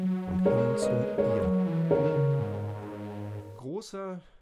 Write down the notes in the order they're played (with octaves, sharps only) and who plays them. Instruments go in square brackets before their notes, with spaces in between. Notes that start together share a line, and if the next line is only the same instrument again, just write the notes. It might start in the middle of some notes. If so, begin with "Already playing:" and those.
Already playing: [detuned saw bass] F#3
[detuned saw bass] G#3 [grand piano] A#4 C#5
[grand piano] B4 D#5
[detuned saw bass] G#3 [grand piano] A#4 C#5
[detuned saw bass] F#3
E3
[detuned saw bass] D#3 [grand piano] A#4 C#5
[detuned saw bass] C#3
D#3
C#3
G#2